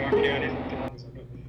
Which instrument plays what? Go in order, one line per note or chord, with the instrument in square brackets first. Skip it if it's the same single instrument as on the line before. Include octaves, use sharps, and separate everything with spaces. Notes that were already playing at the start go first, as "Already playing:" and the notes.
Already playing: [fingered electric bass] E2 C3 E3
[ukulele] A4
A#4